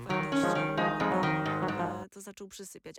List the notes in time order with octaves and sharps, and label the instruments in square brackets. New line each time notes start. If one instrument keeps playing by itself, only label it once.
[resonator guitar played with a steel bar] D#3 [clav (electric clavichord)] F#3
[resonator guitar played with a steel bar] C#4
[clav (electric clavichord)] F3 G#3
[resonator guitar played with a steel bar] D#3
[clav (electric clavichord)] F3 G#3 [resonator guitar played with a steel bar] D#4
[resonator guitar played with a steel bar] F2 [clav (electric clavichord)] G#3
[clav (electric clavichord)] F#3
[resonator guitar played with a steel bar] D#3
G#2
[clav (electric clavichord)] F#3
[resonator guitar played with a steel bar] G#2
[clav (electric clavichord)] F3